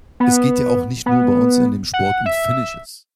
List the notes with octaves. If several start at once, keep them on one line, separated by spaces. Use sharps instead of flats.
B3
B3
F#5
E5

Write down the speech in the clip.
es geht ja auch nicht nur bei uns in dem Sport um Finishes.